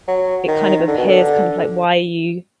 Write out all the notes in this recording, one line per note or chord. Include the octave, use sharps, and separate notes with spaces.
F#3
D#3
D3
B2
D3